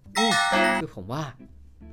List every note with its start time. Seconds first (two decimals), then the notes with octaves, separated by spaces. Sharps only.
0.15 F5 G5 A#5 E6 A#6 B6
0.31 G5 A#5 D6 F#6 A6 A#6
0.52 G3 B3 D#4 F4
0.64 A#6